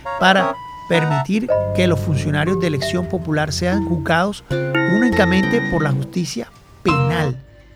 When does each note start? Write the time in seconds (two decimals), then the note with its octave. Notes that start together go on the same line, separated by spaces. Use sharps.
0.05 C#5 F5 A#5
0.19 C5 E5
0.38 C4 C#4 A#4 C#5 E5 D#6
0.53 B5
0.93 D#4 B4 F#5 A#5
1.10 E5 F#5 A5 A#5
1.49 G1 D3 F#3 C5 D#5 B5
2.47 G4
2.82 F2 E5
3.72 E4
4.51 C#3 C4 F4 D6 F#6
4.75 E4 A#6
5.12 F2 A4 A#6
5.43 C#3 G3 B3 C#4 G5
6.88 F2 D3 E3 A#3 C6 E6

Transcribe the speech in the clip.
para permitir que los funcionarios de elección popular sean juzgados únicamente por la justicia penal.